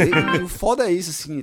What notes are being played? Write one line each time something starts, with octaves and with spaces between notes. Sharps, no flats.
G3 C4 A#4
C5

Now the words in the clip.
E, e o foda é isso, assim.